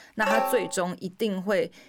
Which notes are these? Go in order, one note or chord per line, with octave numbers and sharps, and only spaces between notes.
C4 G4 A4 C#5